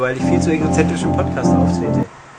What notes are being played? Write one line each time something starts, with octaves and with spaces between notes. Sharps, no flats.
F2 C3 F3 D4
F2 C3 F3 D4
F2 C3 F3 D4
F2 C3 F3 D4
C3 A3 D4